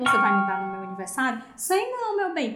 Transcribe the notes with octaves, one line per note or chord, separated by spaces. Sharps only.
G5 C#6 F6